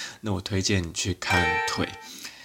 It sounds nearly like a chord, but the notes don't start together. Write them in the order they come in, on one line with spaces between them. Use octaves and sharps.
G5 A#4 A4